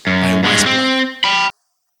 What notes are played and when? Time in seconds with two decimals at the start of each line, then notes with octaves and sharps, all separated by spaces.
0.07 F#2
0.43 G2 G#3
0.66 C4
1.24 G5 B5